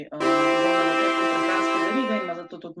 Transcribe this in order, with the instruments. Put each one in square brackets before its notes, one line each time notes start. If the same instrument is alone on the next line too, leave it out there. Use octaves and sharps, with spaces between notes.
[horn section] C4 [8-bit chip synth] E4 G4